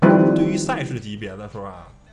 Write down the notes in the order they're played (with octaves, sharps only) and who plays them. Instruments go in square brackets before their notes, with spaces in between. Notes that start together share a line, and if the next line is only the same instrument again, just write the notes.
[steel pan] D#3 F3 G3 C4 E4 B4